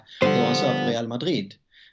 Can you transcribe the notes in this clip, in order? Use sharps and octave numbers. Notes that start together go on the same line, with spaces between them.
D3 F3 G3 B3 C5 F#5